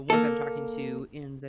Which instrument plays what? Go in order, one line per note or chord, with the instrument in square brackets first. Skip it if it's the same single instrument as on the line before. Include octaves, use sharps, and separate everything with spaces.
[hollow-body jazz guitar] A#3 A4